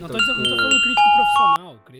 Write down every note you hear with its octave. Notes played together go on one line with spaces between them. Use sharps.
F6 F7
G7
F6
F7
G#5
C#6